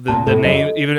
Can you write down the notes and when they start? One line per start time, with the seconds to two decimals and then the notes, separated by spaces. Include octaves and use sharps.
0.08 A#2 A5
0.27 A2 A4
0.44 F#2 D#5
0.62 A4